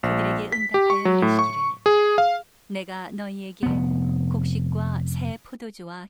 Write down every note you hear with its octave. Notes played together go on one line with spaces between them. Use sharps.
A#1
B6
G4
C#6
F#3
A2
C#6
G#4
F5
F1 B3